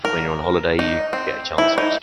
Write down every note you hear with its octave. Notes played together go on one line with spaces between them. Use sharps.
A#4
D#4
C4
E4
D#4